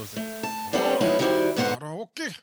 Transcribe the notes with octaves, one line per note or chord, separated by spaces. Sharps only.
A3
A5
G3 A3 B3 C4 D4
F3 G#3 B3 C#4 D#4 E4
D#3 G3 E4 F#4 C5 D5
G#2 D3 B3 F#4 C5 F#5